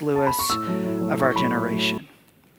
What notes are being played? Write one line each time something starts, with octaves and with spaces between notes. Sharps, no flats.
A5
B5
C#6
A2 E6
F#3 A3
A2
F#3 A3
A2 C#6
F#3 A3 B5
A2
F#3 A3